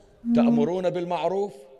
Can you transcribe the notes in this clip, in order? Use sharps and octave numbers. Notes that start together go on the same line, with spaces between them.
A#3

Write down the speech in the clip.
تأمرون بالمعروف